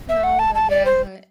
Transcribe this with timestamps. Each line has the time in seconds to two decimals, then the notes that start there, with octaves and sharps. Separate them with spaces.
0.09 E5
0.23 F#5
0.39 A5
0.55 A5
0.70 D5
0.85 C5